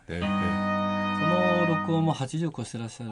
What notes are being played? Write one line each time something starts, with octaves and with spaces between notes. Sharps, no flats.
G2 B3 D#4 D#5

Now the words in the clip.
ええ、この録音も80個してらっしゃる。